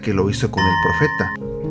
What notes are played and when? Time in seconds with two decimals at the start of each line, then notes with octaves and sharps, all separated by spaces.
0.13 C#2 A#2
0.57 E2 A#5 C6 A6 A#6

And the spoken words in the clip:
que lo hizo con el profeta,